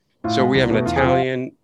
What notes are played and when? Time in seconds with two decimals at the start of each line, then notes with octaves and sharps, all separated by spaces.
0.24 A2 F4
0.40 G#3
0.55 C2
0.71 B2 A3
0.86 E2 F4
0.96 G#4
1.02 C3 F3 F4